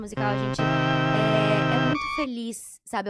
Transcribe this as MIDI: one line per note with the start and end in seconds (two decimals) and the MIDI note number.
0.17 0.54 48
0.59 1.93 48
0.59 1.93 51
0.59 1.93 76
0.59 1.93 79
1.95 2.24 85
1.95 2.24 86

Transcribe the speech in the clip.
musical a gente é, é muito feliz, sabe?